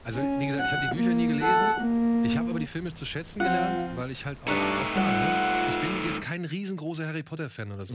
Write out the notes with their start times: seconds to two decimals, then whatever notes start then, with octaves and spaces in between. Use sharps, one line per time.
0.15 C#4
0.60 F#5
0.95 A#3
1.41 A4 F#5
1.81 A#3
3.40 F3 C4 F4 F#5
4.48 G2 A3 D4 D#4 A#5 C#6 F#6
4.96 G3 F4 F#5